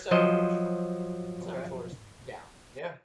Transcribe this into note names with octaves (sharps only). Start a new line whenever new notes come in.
F3 F#3 C5 D#5